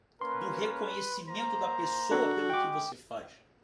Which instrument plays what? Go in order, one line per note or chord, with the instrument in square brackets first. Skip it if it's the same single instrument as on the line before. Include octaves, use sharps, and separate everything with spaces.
[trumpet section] A#3 C#4 A#4 [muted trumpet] B4 [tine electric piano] C6
[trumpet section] A#3 A#5 [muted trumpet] C5
[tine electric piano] D4 A4 [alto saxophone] F#4
[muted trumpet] G#3 [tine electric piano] G5 D6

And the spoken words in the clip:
do reconhecimento da pessoa pelo que você faz.